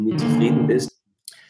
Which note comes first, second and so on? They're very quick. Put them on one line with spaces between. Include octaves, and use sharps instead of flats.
F#3 D#3 D3 A#3